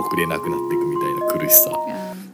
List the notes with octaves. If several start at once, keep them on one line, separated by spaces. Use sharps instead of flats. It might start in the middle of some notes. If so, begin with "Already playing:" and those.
Already playing: G#5 C6
G#4
F4
F4
C6
D#5
D#5
A#5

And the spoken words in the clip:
送れなくなっていくみたいな苦しさ